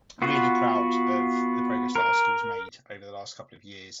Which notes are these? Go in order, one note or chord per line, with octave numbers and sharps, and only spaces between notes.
B3 F4 F#4
A#4